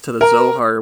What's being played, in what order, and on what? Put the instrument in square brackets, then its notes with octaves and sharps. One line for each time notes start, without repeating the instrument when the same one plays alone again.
[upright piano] A#4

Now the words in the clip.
to the Zohar